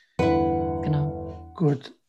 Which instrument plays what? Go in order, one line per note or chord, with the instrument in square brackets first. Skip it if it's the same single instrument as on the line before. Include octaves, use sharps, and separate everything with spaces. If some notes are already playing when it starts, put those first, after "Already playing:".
[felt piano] G1 [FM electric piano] E2 E3 [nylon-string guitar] E4 B4 [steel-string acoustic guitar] F#5